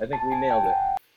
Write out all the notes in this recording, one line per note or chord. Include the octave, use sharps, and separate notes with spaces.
A5
G#5
G5
F#5